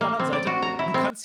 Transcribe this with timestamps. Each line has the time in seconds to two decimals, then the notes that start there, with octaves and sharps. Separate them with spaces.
0.01 A#3
0.19 C4
0.33 D5
0.47 F#4
0.62 A#5
0.79 E4
0.94 C4